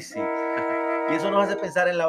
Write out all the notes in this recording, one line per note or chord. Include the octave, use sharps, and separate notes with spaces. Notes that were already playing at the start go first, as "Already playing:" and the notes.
E4 A#4 D#5 F#5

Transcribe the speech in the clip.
sí. Y eso nos hace pensar en la